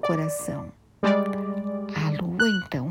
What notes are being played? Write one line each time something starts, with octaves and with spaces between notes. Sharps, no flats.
D5
G3 G#3 D5
F#6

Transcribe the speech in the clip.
coração. A lua então